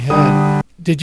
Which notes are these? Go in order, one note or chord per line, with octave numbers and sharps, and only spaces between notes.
D3 G3 D#6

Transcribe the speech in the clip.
had. Did